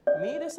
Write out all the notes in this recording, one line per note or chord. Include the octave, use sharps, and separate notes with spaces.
D5